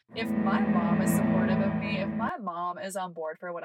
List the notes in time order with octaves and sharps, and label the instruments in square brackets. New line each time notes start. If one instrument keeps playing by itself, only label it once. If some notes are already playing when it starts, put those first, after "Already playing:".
[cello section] E2 A2 G#3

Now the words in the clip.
If my mom is supportive of me, if my mom is on board for what